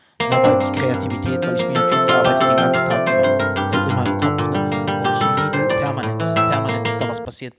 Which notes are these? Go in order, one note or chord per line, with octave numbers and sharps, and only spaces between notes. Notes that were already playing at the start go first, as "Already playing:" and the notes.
A#3
C4
G2 D4
A#3
A#3
G2
A#3
F3
F3
A#3
F3 A4
C3 A4
C3 F4
A3 G4
C3 A4
F3 G5
C3 F5
A3 D5
A3 C5
G2 C5
G2 A#4
G2 G4
G2 F4
G2
G2
D3
A#2
G3
A#3
G3
A#2 G4
G3 A4
G3 A#4
A#2 C5
A2 D5
A2
A2
E3
A2 E5
A2
A#3
A#3
A#3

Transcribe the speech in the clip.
Ne, weil die Kreativität, weil ich bin ja ein Typ, der arbeitet den ganzen Tag über. Äh, immer im Kopf. Ne? Und zu Lidl permanent. Permanent ist da was passiert.